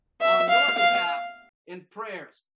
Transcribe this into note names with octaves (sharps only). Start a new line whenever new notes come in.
E5
F5
F5